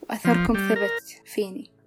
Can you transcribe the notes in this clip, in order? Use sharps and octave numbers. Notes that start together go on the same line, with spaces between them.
F3
G3
A#4